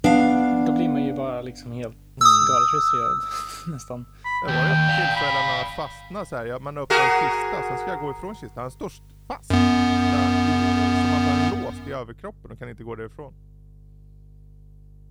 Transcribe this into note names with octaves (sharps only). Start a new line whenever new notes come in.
B3 D4 F5
D#6 E6
B5
D#2 G5
D5 F5
B5
F#4 G#4 A#4
F#2 B3